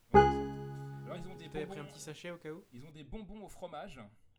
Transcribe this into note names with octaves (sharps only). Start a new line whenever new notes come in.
C#2 G#4 F#6